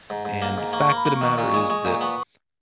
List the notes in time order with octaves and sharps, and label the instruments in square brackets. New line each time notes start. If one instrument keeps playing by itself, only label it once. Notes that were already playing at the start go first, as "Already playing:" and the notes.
[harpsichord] G#2
G#2
A#3
G#2
[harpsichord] A#3 [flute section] C#6
[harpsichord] A#3
[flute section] B5
[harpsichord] A#3
[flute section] C#6
[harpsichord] D#3
A#2
G#3
G#3
A#2
B3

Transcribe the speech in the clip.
And the fact of the matter is that